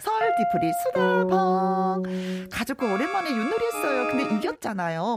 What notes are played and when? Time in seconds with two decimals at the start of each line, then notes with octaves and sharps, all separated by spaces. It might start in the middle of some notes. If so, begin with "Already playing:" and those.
0.21 F5
0.96 F#3
2.80 C#5 F5 D6 E6
3.74 D#4 G#4 D#6